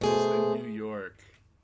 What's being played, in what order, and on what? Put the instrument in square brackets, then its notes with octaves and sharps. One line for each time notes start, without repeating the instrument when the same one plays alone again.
[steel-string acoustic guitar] B2 G#4 C5 [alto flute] A3